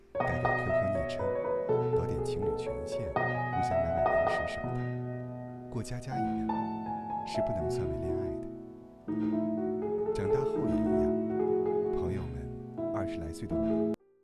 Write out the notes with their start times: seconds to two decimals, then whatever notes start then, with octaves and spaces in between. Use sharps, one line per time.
0.15 C#5
0.20 B2 D#5
0.45 D#5
0.69 E5
0.95 C#5
1.19 B4
1.35 C#5
1.44 B4
1.69 B2 A4
1.93 A4
2.18 G#4
2.42 A4
2.66 C#5
2.92 C#5
3.07 C#5
3.16 B2 D#5
3.35 G#5
3.53 F#5
3.71 E5
3.90 F#5
3.97 E5
4.06 D#5
4.14 E5
4.27 D#5
4.63 B2
6.11 A2 E3 F#5
6.49 A5
6.86 G#5
7.10 G#5
7.35 E5
7.59 B2 F#4
7.84 E4
8.03 F#4
8.09 E4
9.07 A2 E3 D#4
9.23 D#4
9.33 E4
9.57 F#4
9.82 G#4
9.98 G#4
10.06 A4
10.25 G#4
10.30 A4
10.55 E3 D#4
10.60 A2 E4
10.72 D#4
10.86 F#4
10.92 E4
11.30 F#4
11.39 G#4
11.48 F#4
11.66 G#4
11.85 F#4
12.03 B2
12.78 E4
13.50 A2 E3 E4
13.70 G#4